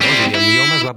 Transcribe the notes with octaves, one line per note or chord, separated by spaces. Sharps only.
G3 C4
E4